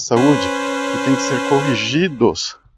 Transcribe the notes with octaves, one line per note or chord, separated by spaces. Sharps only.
C#4 B4 C5